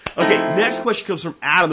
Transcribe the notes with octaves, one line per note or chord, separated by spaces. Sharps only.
F3 A3 C4 D#4 E4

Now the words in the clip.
Okay. Next question comes from Adam.